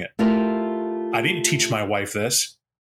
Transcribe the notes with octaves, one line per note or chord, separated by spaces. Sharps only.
A3 E4 F4 G4 A#4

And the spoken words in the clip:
it i didn't teach my wife this